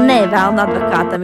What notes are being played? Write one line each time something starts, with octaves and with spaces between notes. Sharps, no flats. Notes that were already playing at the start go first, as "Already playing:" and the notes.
Already playing: A3
F3
F2
F3 A#3
A3
F3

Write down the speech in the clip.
nē, vēl advokātam